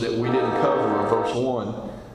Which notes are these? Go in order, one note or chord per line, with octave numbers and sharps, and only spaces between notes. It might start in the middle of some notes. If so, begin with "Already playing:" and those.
A#3 B3 D#4 G4 A4